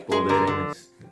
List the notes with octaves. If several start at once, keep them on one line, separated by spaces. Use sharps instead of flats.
G#3 G#4
D3 A#4
D3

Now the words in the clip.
poder en,